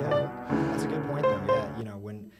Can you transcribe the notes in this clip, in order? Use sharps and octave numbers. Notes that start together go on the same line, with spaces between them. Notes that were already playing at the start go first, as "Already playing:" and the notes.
Already playing: C2 B2
D5
D2 C#3 E3
C5
C5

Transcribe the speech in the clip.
horrible. That's a good point, though. Yeah, you know, when